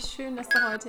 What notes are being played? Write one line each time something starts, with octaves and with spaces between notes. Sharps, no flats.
G#6
F#6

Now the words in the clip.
schön, dass du heute